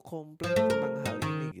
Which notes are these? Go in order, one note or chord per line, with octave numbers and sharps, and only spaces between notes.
F3
A3
A#4
D#4
D#3